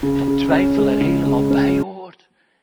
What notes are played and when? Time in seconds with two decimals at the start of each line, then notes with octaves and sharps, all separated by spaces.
0.03 C#3
0.28 C#3
0.52 C#4
0.77 G#3
1.01 C#3
1.26 C#3
1.50 C#4